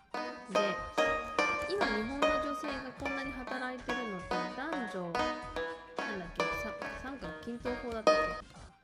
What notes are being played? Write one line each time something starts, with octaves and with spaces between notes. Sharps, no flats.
B3 D#4
F3 D#5
A#3 C#4 D#5
F3 D5
A#3 C#4
F#3 D#5
A3 C#4
F#3 D5
A3 C#4
F#3 C#5
B3 D#4
F#3
B3 D#4
E3
A3 C#4
E3 D5
A3 C#4
D#3
F#3 A#3 D#4
D#3 D#5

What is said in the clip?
で今日本の女性がこんなに働いてるのって男女なんだっけ三角均等法だったっけ？